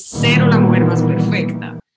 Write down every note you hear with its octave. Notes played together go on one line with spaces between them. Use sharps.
A#2 D#3 E3 G3 A#3 B3